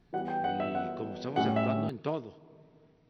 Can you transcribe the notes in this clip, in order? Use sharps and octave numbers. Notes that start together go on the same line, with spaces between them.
E3 G3 B3 F#5
G5
F#5
E5
F#5
A2 G3 C#4 F#5
E5